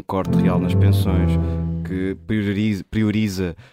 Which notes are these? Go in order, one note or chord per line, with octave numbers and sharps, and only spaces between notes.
E2 C3 F3 A3
G2
E2 C3 E3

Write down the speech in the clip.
corte real nas pensões, que prioriza, prioriza,